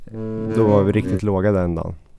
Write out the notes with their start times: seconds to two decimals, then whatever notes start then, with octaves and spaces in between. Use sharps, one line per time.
0.06 A2
0.47 A2
0.65 C#3
0.82 B2
1.01 F#2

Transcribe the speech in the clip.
då var vi riktigt låga den dagen.